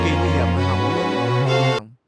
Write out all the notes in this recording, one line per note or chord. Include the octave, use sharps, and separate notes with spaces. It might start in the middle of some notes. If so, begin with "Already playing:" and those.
Already playing: F2 A#3 C#4 F4
F#2 C#4 F#4 B4
G#2
G#2
A#2
B2
C#3
C3 F#4 A4 C5 F5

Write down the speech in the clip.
kỳ nguy hiểm là hỏng luôn á. Nghe không?